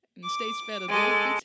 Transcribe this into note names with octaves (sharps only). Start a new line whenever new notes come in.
D6
G#3 A4